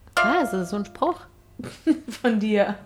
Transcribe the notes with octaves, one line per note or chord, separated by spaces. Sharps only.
F4 D5 E5 F5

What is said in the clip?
Was? Das ist so ein Spruch. von dir.